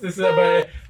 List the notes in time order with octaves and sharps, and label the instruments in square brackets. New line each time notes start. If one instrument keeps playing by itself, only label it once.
[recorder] A#4